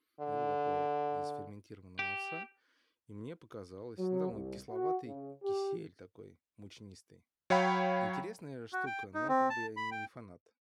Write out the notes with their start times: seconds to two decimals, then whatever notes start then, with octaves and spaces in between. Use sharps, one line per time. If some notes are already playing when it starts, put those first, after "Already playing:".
0.20 D3
1.99 G4
3.97 F#3
4.31 C2
4.68 F#4
5.05 C#3
5.42 G4
7.50 F#3 C#5 F5 G5 B5
8.73 F#4
8.86 G5
9.14 D#4
9.29 C4
9.50 A5
9.77 B5
9.91 G5